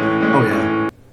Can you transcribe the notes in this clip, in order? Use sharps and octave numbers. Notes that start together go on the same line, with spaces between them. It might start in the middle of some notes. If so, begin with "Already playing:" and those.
Already playing: A2 E3 G#3 C#4
A2 E3 G#3 C#4
A2 E3 G#3 C#4